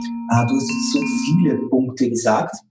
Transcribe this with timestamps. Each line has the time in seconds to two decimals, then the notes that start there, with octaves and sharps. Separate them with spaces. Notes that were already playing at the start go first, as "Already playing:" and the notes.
Already playing: A#3
0.37 A#3
0.69 C4
0.96 C4
1.02 A#3